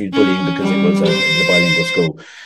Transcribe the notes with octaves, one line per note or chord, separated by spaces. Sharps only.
C#4
G3
C5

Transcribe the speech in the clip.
used bullying because it was a it was a bilingual school.